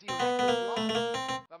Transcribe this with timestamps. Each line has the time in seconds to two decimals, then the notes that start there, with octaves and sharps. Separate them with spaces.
0.08 C4
0.20 B3
0.39 B3
0.48 A#3
0.77 A3
0.89 A3
0.95 A#3
1.14 C4
1.29 C4